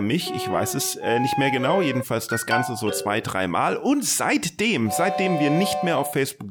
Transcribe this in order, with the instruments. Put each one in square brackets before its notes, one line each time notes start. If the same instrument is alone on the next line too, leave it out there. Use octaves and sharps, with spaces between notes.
[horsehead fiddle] F#4
G#5
C5 C#5
[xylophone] F6 F#6 A#6
F5 F#5 A5 C6 F#6
G4 A#4 B4 C#5
[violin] C5 D5 [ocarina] F#5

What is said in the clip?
mich, ich weiß es äh, nicht mehr genau, jedenfalls das Ganze so zwei, dreimal. Und seitdem, seitdem wir nicht mehr auf Facebook